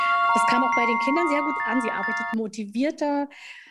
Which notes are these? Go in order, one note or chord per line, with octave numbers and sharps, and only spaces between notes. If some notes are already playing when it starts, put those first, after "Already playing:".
Already playing: F5 C#6
A#5
C7
F5 D#6
A6
A6